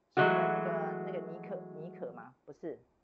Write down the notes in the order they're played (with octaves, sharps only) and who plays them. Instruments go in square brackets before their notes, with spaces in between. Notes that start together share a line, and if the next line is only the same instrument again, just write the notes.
[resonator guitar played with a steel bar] E3 F#3 G#3 A3 F#4